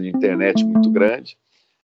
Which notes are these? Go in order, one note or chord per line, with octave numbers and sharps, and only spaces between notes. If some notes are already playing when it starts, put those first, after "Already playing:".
C4
E4
A3
A3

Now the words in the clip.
de internet muito grande.